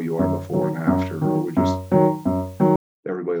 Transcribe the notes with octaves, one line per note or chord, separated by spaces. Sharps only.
F#2
D#3 F#3
F#2
D#3 F#3
F#2
D#3 F#3
F#2
D#3 F#3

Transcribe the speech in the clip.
you are before and after, or we just everybody